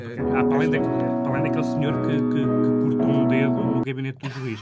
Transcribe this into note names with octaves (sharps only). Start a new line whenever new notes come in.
E2 C#3 G#3 B3 F#4
B2 F#3 C#4 E4
B2 F#3 C#4 E4
B2 G#3 D#4
B2 G#3 D#4
B2 F#3 A3 E4
B2 F#3 A3 E4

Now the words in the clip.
Porque, a- a ah, para, além da- multibanco. para além daquele senhor que, que, que cortou um dedo no gabinete do juiz.